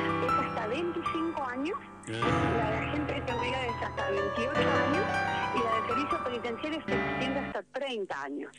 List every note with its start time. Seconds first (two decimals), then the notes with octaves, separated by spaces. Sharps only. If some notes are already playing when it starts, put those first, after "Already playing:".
Already playing: G2 E3 G3 C#6
0.09 D6
0.29 E6
1.06 D6
2.22 E1 D2 C#3 E3 B3 D6
3.30 A#5
3.39 B5
3.69 B5
3.97 C#5
4.17 D5
4.36 D5
4.55 G1 G2 E3 B3 D5
4.68 C#5
4.75 D5
4.94 G5
5.09 F#5
5.14 G5
5.27 A#5
5.43 B5
5.57 C#6
5.72 D6
5.91 E6
6.11 D6
6.88 D2 C#3 G3